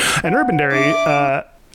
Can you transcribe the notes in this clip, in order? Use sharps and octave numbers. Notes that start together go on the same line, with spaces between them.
C5 F#5
D4 E5 D6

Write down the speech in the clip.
And urban dairy uh,